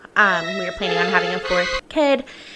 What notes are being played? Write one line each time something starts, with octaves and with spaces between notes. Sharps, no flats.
E5 A#6
G#4 A4 F5 A5
C5 C#6 D#6 F#6 B6 C7